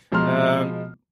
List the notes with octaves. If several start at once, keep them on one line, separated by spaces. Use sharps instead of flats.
B2 F3 G#3 A#5 C6 F6